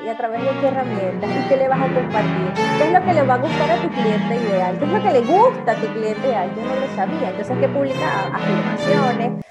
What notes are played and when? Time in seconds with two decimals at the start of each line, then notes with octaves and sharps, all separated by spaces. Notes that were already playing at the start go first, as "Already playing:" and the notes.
Already playing: D4
0.33 B2 F#3 A#3 C#4
0.78 C#2 B2 F#3 G#4
1.22 E2 B2 F#3 G4
1.66 F2 C#3 E3 G3
2.11 F#2 C#3 E3 G3 G#4
2.56 D2 C#3 E3 A4
3.00 C2 B2 G#3
3.44 D#2 D#3 F#3 A#3 D4 A#4
3.90 G#2 E3 G3 A#3 C#4
4.33 A#2 F3 A#3 D5
4.78 C#2 B2 G3 C4
5.23 G2 D3 F3 A#3 C#5
5.67 G#2 D#3 G3 B3 D4 D5
6.11 G#2 D#3 G#3 C4 D5
6.56 F#2 D#3 G#3 B3 C5
7.01 A2 F#3 B3 D4
7.45 E2 B2 F#3
7.89 D#2 C#3 E3 C5
8.34 A2 E3 G#3 B3 D4
8.79 C#2 C#3 E3 G#3 D5